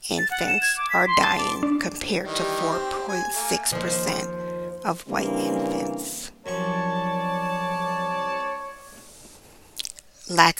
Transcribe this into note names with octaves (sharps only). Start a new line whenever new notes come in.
A6
F#5
E7
G#6
D6
B6
C6
A5
D6
D4
D#3 E3 G3
G4
C4
G#5
A3 A#3 G#5
D#2 F3
C#3 E3 G3 A#3 C4 D4
C2 F#2 F3 C#5 D5 A5 C#6